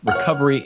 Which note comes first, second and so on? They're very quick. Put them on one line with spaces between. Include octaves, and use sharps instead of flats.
F#5 F6 C#5